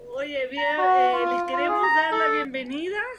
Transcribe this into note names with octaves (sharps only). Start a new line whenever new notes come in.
A#5
F#4
F4
F4
G#4
A#5
A4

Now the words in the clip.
oye, bien, eh, les queremos dar la bienvenida